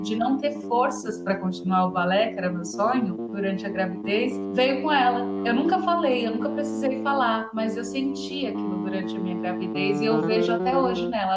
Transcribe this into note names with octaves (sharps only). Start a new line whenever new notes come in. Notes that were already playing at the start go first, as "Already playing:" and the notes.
Already playing: G#2
G#2
A2
G#2
G2
G#2
F2
F2
F#2
G#2
G#2
A#2
B2
A#2
B2
A2
A#2
A2
G#2
A2
G#2
G2
G2
G#2
G#2
A2
G2
F#2
G2
G#2
A2
D3
D#3
E3
F#3
F3
F3
F#3
F3
F#3
F3